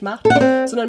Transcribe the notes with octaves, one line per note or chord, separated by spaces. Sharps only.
A4
F#5
D4
C4